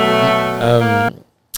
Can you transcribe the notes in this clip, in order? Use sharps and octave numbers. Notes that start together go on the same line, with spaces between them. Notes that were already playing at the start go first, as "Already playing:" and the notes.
Already playing: B2 F#3 A3
A#3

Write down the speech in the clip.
Mm. Euh,